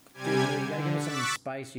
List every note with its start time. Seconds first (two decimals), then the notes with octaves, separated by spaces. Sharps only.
0.13 C3 G3 G4 G#5 G#6
0.58 D3
0.97 C#6 D6 E6 F#6 A6 B6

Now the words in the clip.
Dude, Moo, you got to give me something spicy.